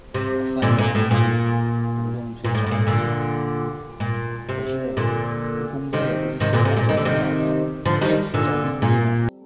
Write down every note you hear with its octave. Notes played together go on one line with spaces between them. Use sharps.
C3
A#2 D3
A#2
A2
A#2
A#2
A2
A2
A#2
A#2 D3
A#2
C3
A#2 D3
C3 D#3
C3 D#3
A#2 D3
C3
A#2
D#3
D3
C3 D#3
D3 F3
D#3 G3
A#2 D3
A#2